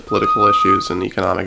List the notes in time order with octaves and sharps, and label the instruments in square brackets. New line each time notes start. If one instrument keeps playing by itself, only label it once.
[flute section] D#6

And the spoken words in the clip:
political issues and economic